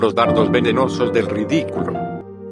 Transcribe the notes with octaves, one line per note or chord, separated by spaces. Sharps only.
E2 D3 F3 D5
B4
C5
D5
E2 C3 F3 F5
F5